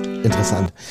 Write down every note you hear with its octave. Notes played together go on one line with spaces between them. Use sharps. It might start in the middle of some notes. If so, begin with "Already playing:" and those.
Already playing: G3 B3
F#3 A3